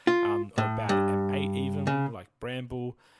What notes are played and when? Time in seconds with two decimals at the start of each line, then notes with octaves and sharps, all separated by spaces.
0.07 F4
0.58 A2
0.89 G2
1.87 C#3